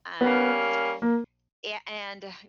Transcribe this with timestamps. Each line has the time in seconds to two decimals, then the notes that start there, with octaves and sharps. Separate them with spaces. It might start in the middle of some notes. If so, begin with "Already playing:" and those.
0.21 G3 A#3 B3 C#4
1.02 A#3